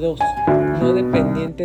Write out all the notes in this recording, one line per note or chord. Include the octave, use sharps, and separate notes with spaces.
G#5
D2
B2
C2